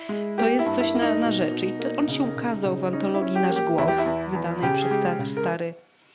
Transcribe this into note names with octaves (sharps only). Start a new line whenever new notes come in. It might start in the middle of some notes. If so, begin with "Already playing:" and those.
Already playing: E4
G#3
A#3 G4
E4
G2
E4
A#3
D#4
B2
B2
A#3
C#3
C#3
C#3
C#4 D#4
E4
C#4
G4
A#3
G4
E2 E4
G4
E4
E2
E2
C#3 G4
G#4
G#3 G4
C#3
A#4